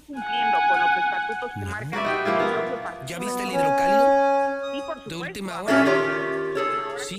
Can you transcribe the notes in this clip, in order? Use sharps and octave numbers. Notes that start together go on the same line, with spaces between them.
F#5 G#5
F#4 B4 D5 E5
D#4 G4 G5
F3 A#3 E4 F4
B3 A#4
B3
C#4
D#6
A#2 C#4 F#4 G4 A4 E5
D#3 F4 G4 C#5
G#4 A4 C#5